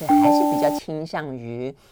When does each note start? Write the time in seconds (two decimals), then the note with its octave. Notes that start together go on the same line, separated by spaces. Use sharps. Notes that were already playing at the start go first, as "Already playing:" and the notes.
0.09 D4 G5
0.25 D5 A5